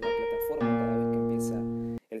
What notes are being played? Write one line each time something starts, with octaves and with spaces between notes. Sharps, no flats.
A#4
A#2